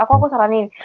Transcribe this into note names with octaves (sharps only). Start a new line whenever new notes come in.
G#2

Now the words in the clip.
aku aku saranin,